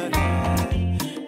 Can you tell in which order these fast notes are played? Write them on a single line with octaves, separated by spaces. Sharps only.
D#4 G4 F3 A#3 C#4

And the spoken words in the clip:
life.